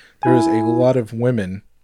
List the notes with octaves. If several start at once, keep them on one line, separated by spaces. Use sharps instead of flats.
E4 G#5